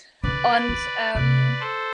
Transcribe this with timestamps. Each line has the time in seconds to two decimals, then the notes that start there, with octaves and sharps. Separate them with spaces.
0.23 D3 B4 D5
0.69 D3
1.14 C3 B4 D5
1.60 A4 C5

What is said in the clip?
Und ähm,